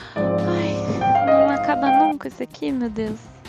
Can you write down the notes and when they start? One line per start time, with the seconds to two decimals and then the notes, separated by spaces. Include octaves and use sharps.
0.16 G#2 F3 C4 D5
1.01 G5
1.15 F5
1.27 D#5
1.41 F5
1.86 G5